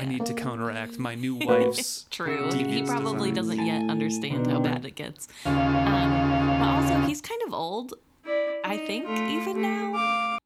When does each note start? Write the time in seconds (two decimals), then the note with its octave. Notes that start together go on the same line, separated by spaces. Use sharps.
0.20 A#3
1.48 A2 A#3 F#4 B4
2.26 C#3 F#4 E5
3.13 A2
3.58 G#5 A5
4.30 B2 D#3 C4 D4
5.46 D#2 C#3 F4
8.25 E4 D5
8.64 D#4
9.05 A3 F4
9.55 A3
9.94 F5 D6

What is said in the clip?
I need to counteract my new wife's true. He- probably designs." doesn't yet understand how bad Right. it gets. Um, but also he's kind of old. I think even now.